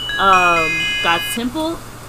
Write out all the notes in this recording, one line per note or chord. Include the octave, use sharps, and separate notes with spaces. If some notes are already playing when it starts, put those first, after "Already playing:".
Already playing: F#7
G#6
D#7
C7
F#7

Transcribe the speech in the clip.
um, God's temple,